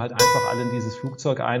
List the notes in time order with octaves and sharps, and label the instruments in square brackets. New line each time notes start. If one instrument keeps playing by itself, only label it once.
[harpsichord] B4